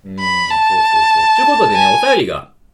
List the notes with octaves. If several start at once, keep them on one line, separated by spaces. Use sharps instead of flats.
B5
A5
G#5